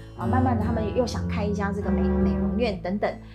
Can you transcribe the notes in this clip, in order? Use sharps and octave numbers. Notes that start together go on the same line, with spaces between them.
F#2 A#2
E3
F2
D2 G3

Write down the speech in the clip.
啊，慢慢的他们又想开一家这个美美容院等等，